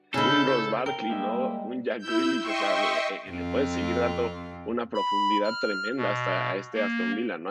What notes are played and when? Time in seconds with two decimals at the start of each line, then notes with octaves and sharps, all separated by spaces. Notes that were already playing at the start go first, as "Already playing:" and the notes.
0.14 C#3 D#4 E4 G#4 A4 G6
0.86 A#4 G5
1.10 G3 G#3 A#3 E5
1.98 E4 E6 G6
2.40 D#5 E5 G5 C6 C#6
3.30 F2 C4 F4
4.94 B5
5.44 F6
5.97 B2
6.74 A#3